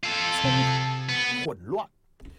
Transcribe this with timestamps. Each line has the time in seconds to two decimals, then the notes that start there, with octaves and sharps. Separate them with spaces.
0.04 F4 A4
0.44 C3
1.09 B3